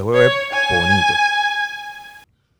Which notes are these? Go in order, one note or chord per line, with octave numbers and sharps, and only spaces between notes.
C#5
G#5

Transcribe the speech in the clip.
juego es bonito.